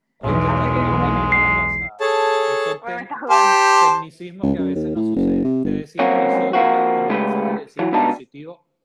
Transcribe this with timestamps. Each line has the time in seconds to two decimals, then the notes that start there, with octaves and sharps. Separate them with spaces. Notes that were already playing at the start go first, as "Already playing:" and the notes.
0.24 B1 E2 G#3
1.32 C7
2.00 G#4 A4 C#5 A5
3.30 G4 C5 A5
4.43 C#2
4.58 F#2
4.75 D#2
4.96 A2
5.16 F#1
5.44 C3
5.64 G1
5.99 F#3 A#3 C4 C#4 F#4
6.53 F3 A#3 C4 F#4
7.09 C#3 G#3 A3 G4 B4
7.79 E3 F#3
7.92 C#2 G2 B2 G3 D#4 A5